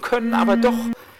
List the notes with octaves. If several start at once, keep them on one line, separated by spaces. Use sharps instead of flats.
A#3